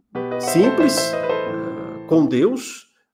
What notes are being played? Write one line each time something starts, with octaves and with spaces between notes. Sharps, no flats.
B2 G4 B4
B4 D#5
F#5
C5 E5
A4 C5
A2 E3 C5 E5
C5 E5
B4 D#5
B4
A4 C5
A2 E3
B2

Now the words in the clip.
simples com Deus,